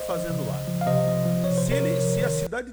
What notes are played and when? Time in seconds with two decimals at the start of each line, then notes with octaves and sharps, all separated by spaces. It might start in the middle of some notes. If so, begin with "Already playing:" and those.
Already playing: C5 D#5
0.10 F3
0.30 C#3
0.49 C#3
0.68 F3
0.81 F5
0.86 C3 C5 D#5
1.06 F3
1.25 F3
1.44 C3 C#5
1.58 C3 C5
1.72 A#4 C#5
1.82 F3
2.01 C3
2.20 D#3